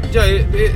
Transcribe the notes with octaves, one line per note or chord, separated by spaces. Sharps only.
B1